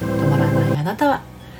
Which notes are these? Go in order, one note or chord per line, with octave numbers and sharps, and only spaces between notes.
A2 E3 G3 C4 C5